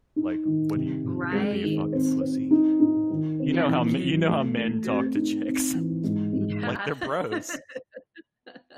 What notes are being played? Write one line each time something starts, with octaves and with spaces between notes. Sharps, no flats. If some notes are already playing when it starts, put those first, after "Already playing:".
D#4
D#3
C3
C3
G#3
D#3
C4
C4
D#4
D#4
D#3
C4
E3
E3
A3
A3
C4
D#4
C4
E3
G#2
G#2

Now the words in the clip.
Like, what are you you're gonna be a fucking pussy? You Yeah, know how you know how men talk to chicks. Yeah. Like they're bros.